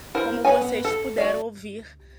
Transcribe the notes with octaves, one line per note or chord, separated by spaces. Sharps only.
E4 A#4 C5
B4 C#5 G#5
B3
A4
F#4 D5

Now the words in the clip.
como vocês puderam ouvir